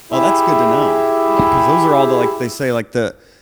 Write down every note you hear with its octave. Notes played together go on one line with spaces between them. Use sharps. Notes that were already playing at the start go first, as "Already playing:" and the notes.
E4 G4 G#4 E5